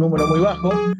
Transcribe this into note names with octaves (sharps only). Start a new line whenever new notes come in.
D2 D6
G#4